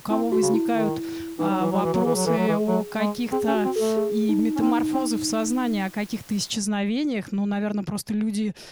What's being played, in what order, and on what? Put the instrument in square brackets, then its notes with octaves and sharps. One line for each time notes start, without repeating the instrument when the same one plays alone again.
[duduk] C4 [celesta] E4
[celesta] F#4
[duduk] C#3
[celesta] E4
[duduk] D#3
[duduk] E3 [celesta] D#4
[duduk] F#3
[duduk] E3 [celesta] E4
[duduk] F#3
[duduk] E3 [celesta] F#4
[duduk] F#3
[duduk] E3 [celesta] G#4
[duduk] F#3
[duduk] E3 [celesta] A4
[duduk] F#3
[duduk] E3 [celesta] G#4
[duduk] F#3
G#3
[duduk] C4 [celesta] G#4
[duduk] C#4
[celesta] F#4
[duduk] C4
[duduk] A3 [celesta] A4
[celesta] G#4
D#4
[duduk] C#4
[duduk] C4 [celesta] D#4
[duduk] C4